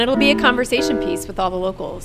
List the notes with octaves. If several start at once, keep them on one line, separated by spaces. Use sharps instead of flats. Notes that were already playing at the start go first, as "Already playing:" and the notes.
A3 E4 G4
D#4 G4 B4 E5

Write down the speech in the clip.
It'll be a conversation piece with all the locals.